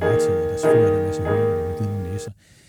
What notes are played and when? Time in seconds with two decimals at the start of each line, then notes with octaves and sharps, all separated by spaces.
0.01 D#3 A#3 D#4 G#4
0.63 D#3 A#3 D#4 G#4
1.25 D#3 A#3 D#4 G#4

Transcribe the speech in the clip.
varetaget, og der selvfølgelig er der masser af høringer, der bliver givet nogle næser.